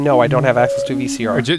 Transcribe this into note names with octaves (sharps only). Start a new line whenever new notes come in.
D#4
D3
C#5
C#4
A#3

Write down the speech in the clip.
No, I don't have access to VCR. Or ju-